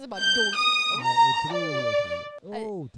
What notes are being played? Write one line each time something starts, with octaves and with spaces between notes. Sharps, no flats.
G6
D#6
A#5
D5